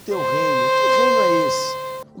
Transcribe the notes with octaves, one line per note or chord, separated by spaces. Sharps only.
C5